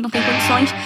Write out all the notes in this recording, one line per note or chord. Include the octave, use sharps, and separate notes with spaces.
G#2
G2